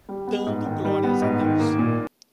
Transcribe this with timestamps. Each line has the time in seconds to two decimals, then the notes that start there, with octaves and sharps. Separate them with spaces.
0.09 G3
0.27 B3
0.46 G#2
0.66 D#3
0.85 G3
1.04 B3
1.22 G#2
1.41 D#3
1.60 A#3
1.79 A#2